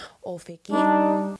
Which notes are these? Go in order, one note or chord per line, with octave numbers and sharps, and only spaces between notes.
G3 D4 D#4